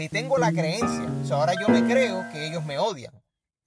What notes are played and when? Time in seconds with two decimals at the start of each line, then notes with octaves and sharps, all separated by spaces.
0.12 D#3
0.37 D#3 E3
0.81 D#2 D6 D#6 A6
1.08 C#3
1.53 E5 G6
1.68 A#2 A#3 B4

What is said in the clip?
y tengo la creencia. ahora yo me creo que ellos me odian.